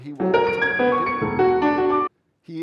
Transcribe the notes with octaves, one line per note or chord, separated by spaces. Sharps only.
F#3
A#4
D7
G#6
B3
C#6
C#7
E1
F#4
D4
F#4
D6